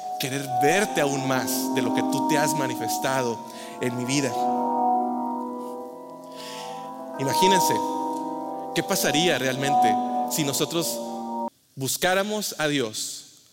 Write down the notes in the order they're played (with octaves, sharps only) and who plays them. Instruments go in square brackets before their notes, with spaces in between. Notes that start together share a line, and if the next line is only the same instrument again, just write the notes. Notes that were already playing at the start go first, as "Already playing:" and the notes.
Already playing: [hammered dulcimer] G#3 F#4
C#4
F3
F#4
C3
C3
F3
A3
C3
C3
D#3
D#3
G3
A#3
D#3
D#3
A2
A2
F#3
A#3
A2
A2
E3
F4
A3
C#4
E3
F4
B2
D#4
G3
B3
B2
D#4
E3
E3
G#3
C4
E3
E3
E3
E3
A3
C4
E3
E3
E3
D#4
G#3
C4
E3
D#4
G2
C4
E3
G3
G2
C4
A#2
B3
F3
G#3
A#2
B3
G2
G#3
D3
F3
G2
G#3
A#2
A#2
G3
A#3
A#2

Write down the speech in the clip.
querer verte aún más de lo que tú te has manifestado en mi vida. Imagínense, ¿qué pasaría realmente si nosotros buscáramos a Dios